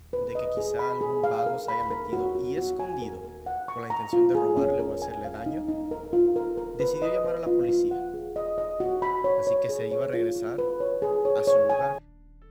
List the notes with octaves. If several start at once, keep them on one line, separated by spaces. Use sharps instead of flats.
B4
D#5
G#4
B5
G#4
F5
A#4
B5
A#4
F#4
F#4
F#4
G#5
A#4
A#4
F#5
C#6
A#5
F4
G#4
C#4
A#4
G#5
F5
D#4
D#4
A#4
F4
A#4
A#4
B4
D#5
B4
F4
F4
F#5
G#4
D#5
D#5
F#4
B5
C#5
C#5
G#4
C#5
F4
F4
B4
C#5
G#4
C#5
C#5
G#5